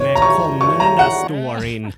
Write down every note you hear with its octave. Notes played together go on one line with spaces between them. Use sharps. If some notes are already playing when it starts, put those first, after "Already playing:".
Already playing: C#5
A#5
C#6
C#6
A#5
F#5